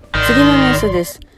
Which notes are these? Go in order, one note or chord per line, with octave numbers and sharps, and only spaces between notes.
G#1 D#3 D5 C6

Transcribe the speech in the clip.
次のニュースです。